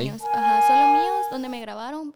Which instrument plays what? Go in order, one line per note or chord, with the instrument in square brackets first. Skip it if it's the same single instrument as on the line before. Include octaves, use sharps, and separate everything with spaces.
[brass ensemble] A#4 G#5